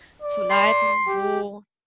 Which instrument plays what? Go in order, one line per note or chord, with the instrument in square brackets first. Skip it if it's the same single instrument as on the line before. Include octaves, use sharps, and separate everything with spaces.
[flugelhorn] D5
[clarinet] C6
[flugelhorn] G4